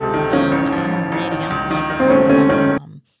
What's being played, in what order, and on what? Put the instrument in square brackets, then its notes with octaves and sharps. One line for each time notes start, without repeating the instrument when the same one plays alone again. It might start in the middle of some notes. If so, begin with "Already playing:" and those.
Already playing: [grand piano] C#2 C3 [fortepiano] A4
[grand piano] D#3
[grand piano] D#3 [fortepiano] C#4
[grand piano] A1
F3
A1
A1
D#3
C#2
D#3
D#3
[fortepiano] C4
[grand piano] A3 [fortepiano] C#4
[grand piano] A3 [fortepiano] C#4
[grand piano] D#3 [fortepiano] C#4